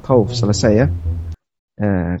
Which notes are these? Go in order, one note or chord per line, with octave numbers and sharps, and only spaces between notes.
A#2
B2
A#2
G2
F#2
F2
E2